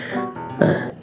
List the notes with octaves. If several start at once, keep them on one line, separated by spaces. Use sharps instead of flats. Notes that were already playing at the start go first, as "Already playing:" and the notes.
Already playing: B2
G3 B3 F#4
E2 B2
C3
B2 D3 F#3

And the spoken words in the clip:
嗯，